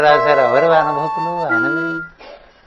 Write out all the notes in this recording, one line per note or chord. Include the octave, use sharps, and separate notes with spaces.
A#4 E5 C6 E6
A5 C#6
E4 F6 B6